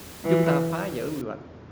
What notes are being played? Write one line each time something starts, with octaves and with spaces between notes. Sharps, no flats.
E3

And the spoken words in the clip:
chúng ta phá vỡ quy hoạch.